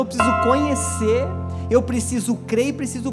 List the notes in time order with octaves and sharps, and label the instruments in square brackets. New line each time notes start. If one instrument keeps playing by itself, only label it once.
[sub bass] F2 [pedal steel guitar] E5 F5 [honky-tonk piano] C6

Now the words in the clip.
eu preciso conhecer, eu preciso crer e preciso